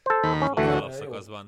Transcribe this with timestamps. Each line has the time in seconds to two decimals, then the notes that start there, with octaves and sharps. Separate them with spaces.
0.06 A4 C5
0.23 D#2 D#3 B5
0.42 C#4
0.57 D2 D3 E3 A3 F#4